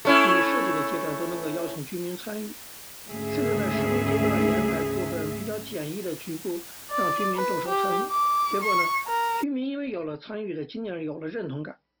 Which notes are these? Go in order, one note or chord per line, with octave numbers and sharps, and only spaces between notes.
A3 C#4 E4
D2 G#2 C#3 A3 G#4 E5
D5
B4
G4
D6
C#6
A#4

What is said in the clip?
与设计的阶段都能够邀请居民参与，甚至在施工阶段也安排部分比较简易的局部让居民动手参与。结果呢，居民因为有了参与的经验，有了认同感，